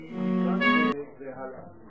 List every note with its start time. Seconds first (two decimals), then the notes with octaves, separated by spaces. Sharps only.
0.09 F#3 A#3
0.60 G#3 B3 C#5